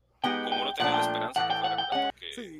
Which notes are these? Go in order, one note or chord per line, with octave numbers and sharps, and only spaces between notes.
G#3 B3 D#4 G4 G5
G5
A#2 F3 A3 D4 F#5
G5
A2 E3 A3 F#5
G5
F#5
G5
G#3 C#4 F#5